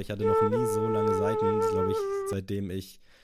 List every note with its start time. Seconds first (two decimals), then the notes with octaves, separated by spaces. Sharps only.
0.21 A4
0.51 B4
0.55 A4
1.99 G4